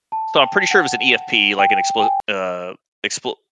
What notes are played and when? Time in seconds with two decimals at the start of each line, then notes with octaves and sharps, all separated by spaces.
0.12 A5
0.41 G5
0.71 F#5
1.59 G5
1.99 G5
2.03 G#5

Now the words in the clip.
so I'm pretty sure it was an EFP, like an explo- uh, expl-